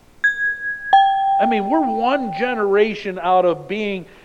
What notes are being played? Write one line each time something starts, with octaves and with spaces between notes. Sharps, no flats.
G#6
G5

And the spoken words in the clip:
I mean, we're one generation out of being